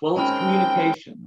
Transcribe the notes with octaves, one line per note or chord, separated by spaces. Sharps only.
D#3 G#3 C4 C#4 G5 A5 B5 F6